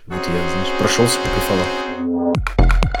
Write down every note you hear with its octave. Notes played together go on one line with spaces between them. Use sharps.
C4 C#4 D#4 F#4 G#4 C5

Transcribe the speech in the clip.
Вот я, знаешь, прошелся, покайфовал